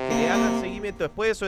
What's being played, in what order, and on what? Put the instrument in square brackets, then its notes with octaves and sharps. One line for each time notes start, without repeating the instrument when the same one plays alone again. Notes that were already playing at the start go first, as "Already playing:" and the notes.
Already playing: [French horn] C3
[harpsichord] A#3
A#3